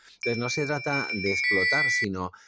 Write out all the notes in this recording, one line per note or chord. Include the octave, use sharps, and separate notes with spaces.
D7
D7
D7
C#7
B6
B6
B6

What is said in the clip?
Entonces no se trata de explotar, sino